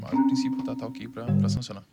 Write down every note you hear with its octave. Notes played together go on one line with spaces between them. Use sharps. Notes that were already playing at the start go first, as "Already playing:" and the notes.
C4 C#4 A#5
G#2 D3 G3